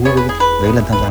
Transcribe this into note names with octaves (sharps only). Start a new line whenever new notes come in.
E3 B3 C#5
B4
G#4
B4
C#3 G#3 B3
B4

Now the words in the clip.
với với lần tham gia